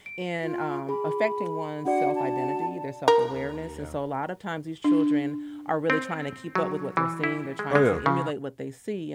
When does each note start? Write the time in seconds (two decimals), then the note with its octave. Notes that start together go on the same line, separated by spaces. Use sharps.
0.06 D7
0.42 F4
0.89 G#4 B5
1.86 D4 F#4 D5 F#5
2.15 A5
3.08 A#4
4.84 D4
5.90 C4
6.55 F#3
6.97 E3
7.24 E4
7.59 G#3
7.75 G#3
8.06 C#3